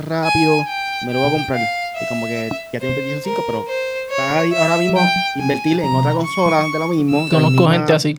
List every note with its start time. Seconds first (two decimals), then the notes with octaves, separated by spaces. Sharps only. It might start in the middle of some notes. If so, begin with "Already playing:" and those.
0.24 G#5
0.67 G5
1.11 G5
1.54 F5
1.96 E5
2.81 C5
3.25 A#4
3.68 C5
4.10 C#5
4.53 E5
4.96 G5
5.39 G#5
5.82 A#5
6.24 C#6
7.10 E6